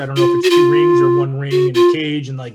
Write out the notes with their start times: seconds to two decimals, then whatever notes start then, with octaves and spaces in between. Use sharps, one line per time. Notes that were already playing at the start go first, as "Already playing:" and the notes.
0.16 F4
0.43 F#4
0.50 F4
1.51 F#4
1.74 F4